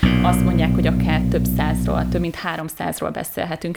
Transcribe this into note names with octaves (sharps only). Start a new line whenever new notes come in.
B1 A#2